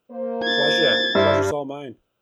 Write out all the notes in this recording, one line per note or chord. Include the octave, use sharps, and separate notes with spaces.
A#3 C5
G#6 A6
G2 E4 C5 E5